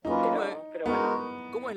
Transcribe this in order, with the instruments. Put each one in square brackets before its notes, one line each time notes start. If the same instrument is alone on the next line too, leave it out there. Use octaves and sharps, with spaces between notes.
[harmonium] F#3 A#3 C#4 F4 B4 [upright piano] D#4
[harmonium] G#3 D#4 F#4 A#4 [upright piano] B3